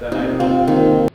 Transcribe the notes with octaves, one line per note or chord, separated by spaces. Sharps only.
C3 D#4
C4 F4
D#3 A#3